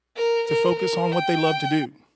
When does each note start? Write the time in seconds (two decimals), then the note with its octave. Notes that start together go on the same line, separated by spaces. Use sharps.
0.16 A#4
0.48 A#4
0.80 A#4
1.12 G5